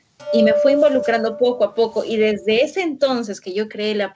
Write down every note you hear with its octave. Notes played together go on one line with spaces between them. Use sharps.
C#4 D4